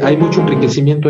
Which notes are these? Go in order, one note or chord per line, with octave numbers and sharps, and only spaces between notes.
F3 G3
F#3 G#3
G#3 A#3
A3 B3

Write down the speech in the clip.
hay mucho enriquecimiento